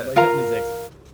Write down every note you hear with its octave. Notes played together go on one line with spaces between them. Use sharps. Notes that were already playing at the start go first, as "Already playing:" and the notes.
F4 A#4 F5 A#5